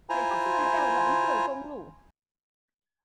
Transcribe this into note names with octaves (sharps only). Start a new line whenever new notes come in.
E4 F4 C5 G#5 A#5